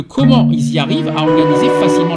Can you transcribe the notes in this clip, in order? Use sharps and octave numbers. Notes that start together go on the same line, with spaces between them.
D3 A#3
D#3 D#4
D4 F#4 B4